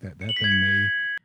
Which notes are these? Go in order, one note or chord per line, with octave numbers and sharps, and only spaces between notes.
C#7
F#7
B6
G#6
C#7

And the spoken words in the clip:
That that thing may